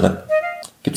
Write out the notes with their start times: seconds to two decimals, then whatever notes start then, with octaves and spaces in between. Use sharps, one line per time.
0.29 D#5
0.42 F5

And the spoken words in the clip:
da gibt